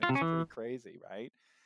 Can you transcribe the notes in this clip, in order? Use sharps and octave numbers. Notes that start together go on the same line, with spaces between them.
F4
C3
C#4
E3